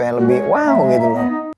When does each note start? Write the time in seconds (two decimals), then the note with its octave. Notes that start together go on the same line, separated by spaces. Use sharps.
0.17 G#3 F#4
0.29 C#5
0.42 C#5
0.54 D#5
0.66 A#3 E5
0.74 F#3
0.82 G#3
0.98 A#3
1.14 B3 D#5
1.30 D#4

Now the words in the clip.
ya, lebih wow gitu loh.